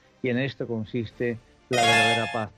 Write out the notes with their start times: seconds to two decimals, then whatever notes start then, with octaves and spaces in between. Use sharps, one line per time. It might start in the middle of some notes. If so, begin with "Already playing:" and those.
1.73 D#5
1.78 F5
1.83 C#5
1.88 G#5
1.93 A5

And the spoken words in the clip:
Y en esto consiste la verdadera paz.